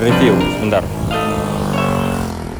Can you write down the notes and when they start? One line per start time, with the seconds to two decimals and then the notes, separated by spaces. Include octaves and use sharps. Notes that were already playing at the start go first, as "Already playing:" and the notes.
0.09 C3 F3 G3 D4 B4
0.41 A#4
1.11 A3 D#5 F5
1.73 C#5 E5